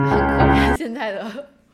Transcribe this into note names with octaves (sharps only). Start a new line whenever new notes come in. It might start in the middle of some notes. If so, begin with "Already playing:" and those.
Already playing: C#3
C#2
C#2